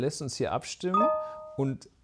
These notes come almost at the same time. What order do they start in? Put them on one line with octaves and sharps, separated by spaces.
D#6 A#5 D#5 A5